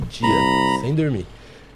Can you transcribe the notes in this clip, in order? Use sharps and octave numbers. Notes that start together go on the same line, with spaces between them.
C2 A#5 B5